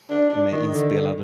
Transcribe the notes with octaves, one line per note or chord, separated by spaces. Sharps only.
D4
D4
D#3
D3
D3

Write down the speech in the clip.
Med inspelade